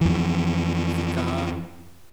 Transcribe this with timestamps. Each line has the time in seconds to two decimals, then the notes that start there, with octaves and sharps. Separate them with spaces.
0.01 F2 E3